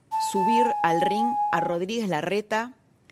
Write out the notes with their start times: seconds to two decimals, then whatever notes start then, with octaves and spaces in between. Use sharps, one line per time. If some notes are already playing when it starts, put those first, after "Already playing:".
0.12 A5
0.34 A5
0.66 G#5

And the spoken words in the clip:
subir al ring a Rodríguez Larreta